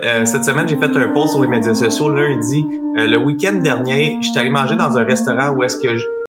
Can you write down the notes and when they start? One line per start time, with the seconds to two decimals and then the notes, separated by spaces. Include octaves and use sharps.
0.10 A#3
0.58 D4
0.70 C4
1.04 D#4
1.08 D4
1.19 D#4
1.29 D4
1.38 C4
1.47 A#3
1.61 A3
1.75 C4
1.88 D4
2.00 D#4
2.14 F4
2.26 D4
2.59 D#4
2.66 D4
3.45 D#4
3.58 C4
3.83 A#3
4.62 A3
4.76 A#3
4.88 A#3
5.02 A3
5.15 A#3
5.27 C4
5.41 D4
5.54 G4
5.67 A4
5.80 A#4